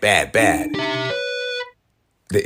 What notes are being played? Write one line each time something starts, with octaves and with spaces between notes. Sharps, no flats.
D4 D#4 D7
G4 E5
B4 C#5